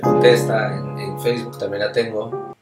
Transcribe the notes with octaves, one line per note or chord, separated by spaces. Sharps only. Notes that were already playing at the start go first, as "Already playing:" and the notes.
C#3 F3 G#3 B3 D4 G#4
G4